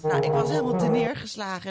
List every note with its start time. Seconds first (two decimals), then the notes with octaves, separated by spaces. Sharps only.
0.04 D#3
0.12 C#3
0.25 D#3
0.32 C#3
0.53 D#3
0.73 F#3
0.81 E3
0.90 D#3